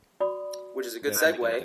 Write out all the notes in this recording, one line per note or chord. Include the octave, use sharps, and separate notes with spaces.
F#4 D5 B5 D#6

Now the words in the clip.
which is a good I segue.